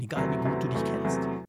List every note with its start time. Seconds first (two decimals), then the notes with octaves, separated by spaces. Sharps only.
0.15 E2 C3 F#3 A3 E4
0.45 E2 C3 F#3 A3 E4
0.74 E2 C3 F#3 A3 E4
1.04 E2 C3 F#3 A3 E4